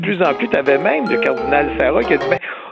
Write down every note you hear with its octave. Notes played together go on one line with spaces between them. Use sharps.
B3 D#4 G#4
C#4 F#4 G#4
A3 A#4 F6
C2 A4 G5
F4 F#4 C5
C3 G4 C#5 G5 A#6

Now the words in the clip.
plus en plus, tu avais même le cardinal Sarah qui a dit, ben,